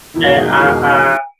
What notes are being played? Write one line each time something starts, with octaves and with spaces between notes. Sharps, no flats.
E1 E2 D#3 E4
F#3 F#4
G#3 G#4
A#3 A#4
E1 E2 D#3 G#3 G#4